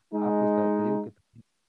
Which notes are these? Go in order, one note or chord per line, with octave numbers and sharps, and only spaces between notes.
G#3 D#4